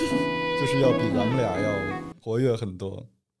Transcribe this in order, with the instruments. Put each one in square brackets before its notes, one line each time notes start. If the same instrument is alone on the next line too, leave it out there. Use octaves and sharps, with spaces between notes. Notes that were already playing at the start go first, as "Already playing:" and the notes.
Already playing: [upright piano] C#3 E3 [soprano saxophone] B4
[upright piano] C#3 E3 B3 D4
[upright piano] C#3 E3 B3 D4 [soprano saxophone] B4
[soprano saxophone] C#5
B4
B4
A4
[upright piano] C#3 E3 B3 D4 [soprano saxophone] G#4
[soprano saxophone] F#4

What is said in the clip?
就是要比咱们俩要活跃很多。